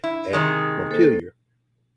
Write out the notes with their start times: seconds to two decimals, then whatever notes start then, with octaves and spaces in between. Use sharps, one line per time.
0.04 E4
0.33 C3 D#3 G#3 D#6
0.90 A#3 A4 C5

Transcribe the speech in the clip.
at Montpelier,